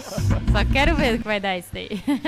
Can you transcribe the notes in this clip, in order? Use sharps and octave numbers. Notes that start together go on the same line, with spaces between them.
G1
E4
A#1
E4
D#4
A#3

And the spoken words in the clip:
Só quero ver o que vai dar isso daí.